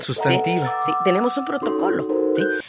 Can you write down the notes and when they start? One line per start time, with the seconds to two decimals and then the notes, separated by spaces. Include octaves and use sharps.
0.16 A4 B4 D#5 E5 F#5 A#5
0.65 F#5 D6 E6 A6
1.62 C#4 D#4 F#4 A4 C6
2.09 D#4 F#4 A4 A#4 C5
2.37 F#6 G6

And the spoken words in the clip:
sustantiva. Sí, tenemos un protocolo. ¿Sí?